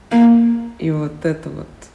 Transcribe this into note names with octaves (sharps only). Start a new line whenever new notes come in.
A#3